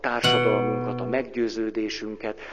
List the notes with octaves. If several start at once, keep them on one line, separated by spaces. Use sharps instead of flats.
B2 F#5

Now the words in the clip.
társadalmunkat, a meggyőződésünket,